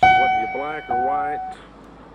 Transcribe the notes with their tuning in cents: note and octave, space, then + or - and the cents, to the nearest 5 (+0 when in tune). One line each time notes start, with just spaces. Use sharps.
F#5 +25
F#5 +20